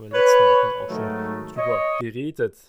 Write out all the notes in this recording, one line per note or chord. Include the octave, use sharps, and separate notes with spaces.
B4 C#5
G#2 D#3 F#3 A3
C#5 D#5